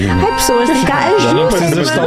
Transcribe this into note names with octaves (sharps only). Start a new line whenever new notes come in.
C4 G5 A#5
C4
C4
C4
C#4 G5 A#5
G#4
A#3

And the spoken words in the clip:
Há pessoas em casa. Já não precisas de ajudem-me.